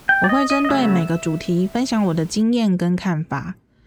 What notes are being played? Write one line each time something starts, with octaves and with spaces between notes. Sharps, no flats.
G5
D5
D#5
D#5
D#5
C#3 F#3 A3 E5